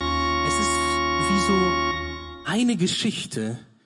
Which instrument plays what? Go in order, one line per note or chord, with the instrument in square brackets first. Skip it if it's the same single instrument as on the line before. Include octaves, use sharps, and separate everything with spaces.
[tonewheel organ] D#2 C#4 F4 C#6 A#6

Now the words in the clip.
Es ist wie so eine Geschichte